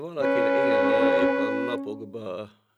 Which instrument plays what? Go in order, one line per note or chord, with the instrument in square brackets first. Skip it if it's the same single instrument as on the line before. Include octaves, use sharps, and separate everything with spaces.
[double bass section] C#4 [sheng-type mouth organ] B4